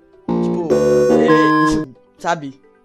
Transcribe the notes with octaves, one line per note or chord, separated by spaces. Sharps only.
A#1
D2 F#4 B4
D#2
D#3 C6 G#6